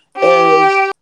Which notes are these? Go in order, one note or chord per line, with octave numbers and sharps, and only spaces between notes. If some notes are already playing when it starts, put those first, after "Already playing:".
G4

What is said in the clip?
as